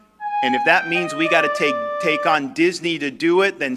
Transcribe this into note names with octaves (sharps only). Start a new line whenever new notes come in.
G#5
G5
D#5
D5
D5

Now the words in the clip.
And if that means we got to take, take on Disney to do it, then